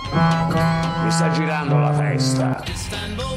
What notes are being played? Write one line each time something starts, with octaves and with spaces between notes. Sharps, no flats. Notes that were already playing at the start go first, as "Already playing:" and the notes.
E3
E3
E3
D3
C3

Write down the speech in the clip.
Mi sta girando la testa.